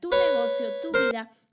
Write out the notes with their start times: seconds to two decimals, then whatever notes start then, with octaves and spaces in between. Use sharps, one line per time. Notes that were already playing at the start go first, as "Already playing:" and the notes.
0.12 B4 C#5
0.94 A#4 C5